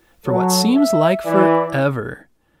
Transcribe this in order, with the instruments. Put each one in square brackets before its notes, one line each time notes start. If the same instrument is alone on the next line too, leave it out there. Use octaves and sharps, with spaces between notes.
[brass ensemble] F#3 [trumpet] A4
[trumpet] E5
[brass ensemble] E3 [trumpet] D5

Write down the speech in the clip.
for what seems like forever.